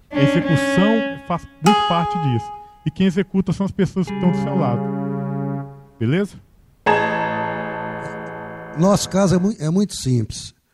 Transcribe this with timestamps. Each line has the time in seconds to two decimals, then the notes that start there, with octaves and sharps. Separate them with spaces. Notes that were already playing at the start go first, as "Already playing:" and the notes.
0.12 C#4 D4
0.42 C#4
1.66 G#4
4.07 C#3 G3 G#4
6.86 A1 G#4 A5 A#5 G#6 E7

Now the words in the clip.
A execução faz muito parte disso e quem executa são as pessoas que estão do seu lado. Beleza? É, nosso caso é muito, é muito simples.